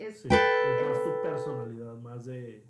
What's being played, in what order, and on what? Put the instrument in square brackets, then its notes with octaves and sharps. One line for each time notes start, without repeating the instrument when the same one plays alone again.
[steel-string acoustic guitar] A4 B4 G5